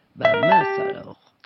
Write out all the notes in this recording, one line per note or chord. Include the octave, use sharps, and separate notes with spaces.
E5
A#4
E5
A5
G4